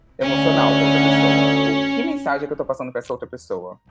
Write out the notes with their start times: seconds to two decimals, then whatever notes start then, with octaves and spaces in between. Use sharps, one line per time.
0.22 D2 C#4